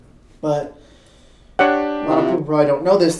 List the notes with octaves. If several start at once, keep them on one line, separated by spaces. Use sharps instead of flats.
D4 G4 C#5 F#5
C3 E4 F4